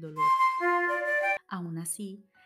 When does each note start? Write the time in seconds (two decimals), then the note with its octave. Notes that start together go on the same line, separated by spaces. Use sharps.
0.17 C6
0.37 C6
0.60 F4
0.88 D5
1.05 D5
1.22 G5